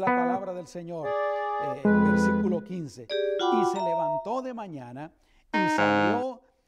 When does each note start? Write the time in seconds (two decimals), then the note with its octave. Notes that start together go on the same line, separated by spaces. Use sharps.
0.07 B3
1.04 G#4 D5
1.85 F2 G#3 B4
3.10 G4 G#4 D5
3.39 F4 F#4 F#5 G5 B5 D6
3.76 E5 A#5
5.54 D#4
5.78 G#2